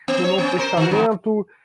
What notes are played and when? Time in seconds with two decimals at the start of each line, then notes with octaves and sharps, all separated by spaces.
0.08 B3
0.24 C#5
0.38 B3 C#4
0.58 A#4 C5
0.77 D#3 F#4
0.91 F2 G#2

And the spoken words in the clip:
No Novo Testamento,